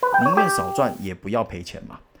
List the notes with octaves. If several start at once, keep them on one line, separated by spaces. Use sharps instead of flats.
B4
G5
C#5
G4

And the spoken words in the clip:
宁愿少赚也不要赔钱嘛。